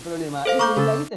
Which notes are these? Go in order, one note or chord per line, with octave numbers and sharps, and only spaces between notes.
A4 C5 F5
A#3 C#6 D6 G6
C#3 A4